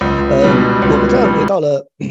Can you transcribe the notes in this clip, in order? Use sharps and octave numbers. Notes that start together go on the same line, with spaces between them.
C#2
B2 G3 B3
C#2
B2 G3 B3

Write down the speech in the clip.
嗯，我们在回到了